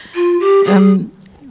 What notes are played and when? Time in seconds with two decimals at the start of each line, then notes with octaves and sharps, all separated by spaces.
0.15 F4
0.40 G4
0.64 G#4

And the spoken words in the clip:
Ähm,